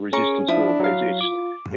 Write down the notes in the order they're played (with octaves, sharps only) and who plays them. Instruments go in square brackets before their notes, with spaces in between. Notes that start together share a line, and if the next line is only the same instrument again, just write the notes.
[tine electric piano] C#4 [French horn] G#4 [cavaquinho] A#4 C#6
[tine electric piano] F3 [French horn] D4 [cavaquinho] E4 D#6
[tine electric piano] F#3 F5
[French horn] F4 [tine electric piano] D6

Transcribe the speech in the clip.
resistance war. It's it's, mm-hmm.